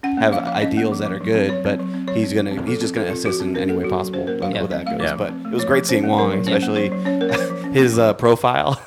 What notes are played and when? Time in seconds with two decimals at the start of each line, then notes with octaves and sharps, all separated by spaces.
0.03 C#4 F#5
0.17 A#3
0.32 F3 F5
0.47 F3 F5
0.62 C#4 D#5
0.77 A#3
0.92 F3
1.06 F3
1.21 F#3
1.35 C4
1.49 F#3 C#5
1.65 C4
1.79 F#3
1.94 C4
2.08 F#3 C#5
2.23 C4
2.38 F3
2.52 C4
2.67 F3 A4
2.81 C4
2.95 F3 A4
3.10 C4 F4
3.25 F3 F#4
3.40 C4
3.55 C#4 A#4
3.69 A#3 A4
3.83 F#3 F#4
3.99 F#3
4.13 C#4 C5
4.27 A#3 A#4
4.42 F#3 F5
4.56 F#3
4.71 C4 D#5
4.86 A3 F5
5.00 F3
5.16 F3
5.30 C4
5.45 A3
5.59 F3 C#5
5.74 F3
5.89 C#4 C5
6.04 A#3
6.18 F#3 A#4
6.33 F#3
6.47 C#4 C5
6.63 A#3
6.76 F#3 C5
6.92 F#3
7.05 C#4 C#5
7.21 A#3 A#4
7.29 C#5
7.35 F3 C5
7.50 F3
7.64 C#4
7.79 A#3
7.93 F3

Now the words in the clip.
have ideals that are good, but he's gonna he's just gonna assist in any way possible. That's Yeah. where that goes. Yeah. But it was great seeing Wong, especially his uh, profile.